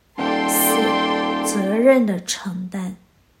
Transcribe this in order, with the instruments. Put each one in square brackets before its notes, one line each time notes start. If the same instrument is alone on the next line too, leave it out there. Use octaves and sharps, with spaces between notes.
[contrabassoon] D#1 [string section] A4 C6 [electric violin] D5 G5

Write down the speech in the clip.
四、责任的承担。